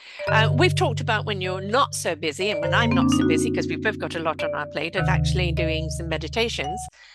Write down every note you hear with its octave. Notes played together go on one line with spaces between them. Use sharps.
D5
G2 D3 D#5
D5
D#5
D5
F#2 D3 C5
A#3
C4
D4
D#4
F#4
D5
D2 C3 D#3
D#5
F#5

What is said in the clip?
Uh, we've talked about when you're not so busy and when I'm not so busy, because we've both got a lot on our plate of actually doing some meditations,